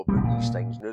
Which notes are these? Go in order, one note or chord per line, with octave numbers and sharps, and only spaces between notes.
G3
B2
A#2